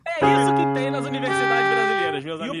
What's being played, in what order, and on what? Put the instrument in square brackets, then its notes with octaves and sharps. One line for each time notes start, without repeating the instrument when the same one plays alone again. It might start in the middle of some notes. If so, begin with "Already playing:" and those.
[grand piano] C#3 G#4
[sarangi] G4